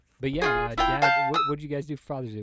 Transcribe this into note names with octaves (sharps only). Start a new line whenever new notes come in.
F4 G4 G#4
E4 F4 G5
F5 A5 F#6 G6
D#6 E6